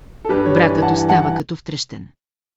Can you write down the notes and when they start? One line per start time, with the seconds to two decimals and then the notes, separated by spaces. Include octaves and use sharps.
0.25 A4
0.29 G2 G4 B4
0.46 C#5
0.56 B4 D5
0.69 E3
0.82 F#5 A5
1.09 E3 F#5 A5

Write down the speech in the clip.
Братът остава като втрещен.